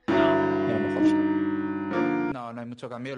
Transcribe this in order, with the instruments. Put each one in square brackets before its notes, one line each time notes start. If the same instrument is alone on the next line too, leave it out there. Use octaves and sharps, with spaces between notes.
[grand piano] G2 D3 F#3 [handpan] E4
[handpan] D#4
[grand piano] D3 F3 A#3